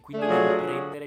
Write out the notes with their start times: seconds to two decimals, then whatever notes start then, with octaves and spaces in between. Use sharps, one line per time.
0.14 A3
0.18 D4
0.21 G#4
0.25 F3
0.29 F#3